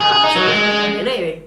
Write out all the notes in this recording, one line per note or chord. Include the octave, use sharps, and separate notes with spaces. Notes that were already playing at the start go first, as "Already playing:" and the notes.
G#4
G#4
D#4
F#3
G#3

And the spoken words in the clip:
Ahora se me la encuentra en el